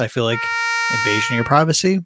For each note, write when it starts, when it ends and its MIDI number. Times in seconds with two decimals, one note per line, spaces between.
0.33 1.57 70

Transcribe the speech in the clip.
I feel like Invasion of Your Privacy